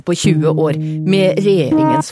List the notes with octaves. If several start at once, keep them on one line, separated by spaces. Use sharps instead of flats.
D#3
D#4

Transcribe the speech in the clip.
på 20 år med regjeringens